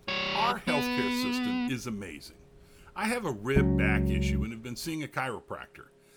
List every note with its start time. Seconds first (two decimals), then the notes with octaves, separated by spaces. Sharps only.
0.08 G3 C#5
0.67 B3
3.56 C#2 F#3 C#4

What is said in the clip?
Our healthcare system is amazing. I have a rib back issue and have been seeing a chiropractor.